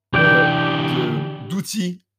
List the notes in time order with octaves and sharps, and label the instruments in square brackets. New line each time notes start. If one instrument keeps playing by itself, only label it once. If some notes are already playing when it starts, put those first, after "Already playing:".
[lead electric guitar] D3 E3 [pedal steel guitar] G4 D5 G5